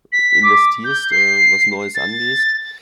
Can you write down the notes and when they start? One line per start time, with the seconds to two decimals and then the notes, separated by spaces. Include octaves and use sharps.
0.12 B6
0.43 D6
0.84 G6
1.11 C7
1.95 A6